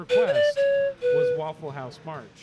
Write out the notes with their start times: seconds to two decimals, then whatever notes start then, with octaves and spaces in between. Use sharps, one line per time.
0.10 B4
0.27 C#5
0.34 D5
0.56 C#5
1.02 B4